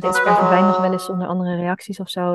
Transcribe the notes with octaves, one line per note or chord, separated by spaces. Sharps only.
F#3
B4
G#3
F#3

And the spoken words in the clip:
De Instagram verdwijnt nog wel eens onder andere reacties of zo.